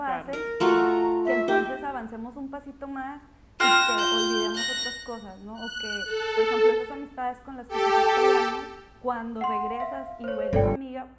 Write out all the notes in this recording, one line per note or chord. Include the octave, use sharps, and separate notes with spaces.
A#4
A3 F4 F#4 A#5
E5
D#4 G4 C5
F4 G5 F#6 A#6 E7
G6
F#6 A#6
F#6
A4
G4 A4
F#5 C6
E5 F5
C5 C#5
G1 A4 D5 G5